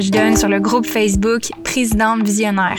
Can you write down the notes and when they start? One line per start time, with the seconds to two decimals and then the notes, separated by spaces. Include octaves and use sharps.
0.13 D#4 G4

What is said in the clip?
je donne sur le groupe Facebook Présidente Visionnaire.